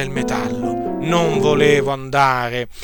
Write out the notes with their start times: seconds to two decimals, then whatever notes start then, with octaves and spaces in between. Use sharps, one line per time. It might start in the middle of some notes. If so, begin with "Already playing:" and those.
Already playing: F#3
0.15 A3 B3 B4
0.39 A#2
0.62 C4 F4
0.85 F#3 E4
1.09 A3 F4
1.23 G#4
1.33 A#2 G3 G4
1.55 F#3 G#3 G#4